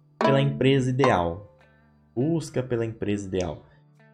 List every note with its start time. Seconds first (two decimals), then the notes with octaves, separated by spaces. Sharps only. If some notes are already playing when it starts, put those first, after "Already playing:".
0.21 A3 E4
1.04 C5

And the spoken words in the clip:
pela empresa ideal. Busca pela empresa ideal.